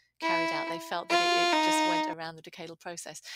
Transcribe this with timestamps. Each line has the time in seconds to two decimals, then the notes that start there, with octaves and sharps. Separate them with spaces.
0.22 E4
1.10 F4
1.53 D#4